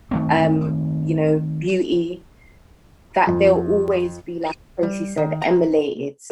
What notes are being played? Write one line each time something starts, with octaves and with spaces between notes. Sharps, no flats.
D#3 A3 C4
F2
G3
D#3
A#5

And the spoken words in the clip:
um, you know, beauty, that they'll always be like Tracy said, emulated.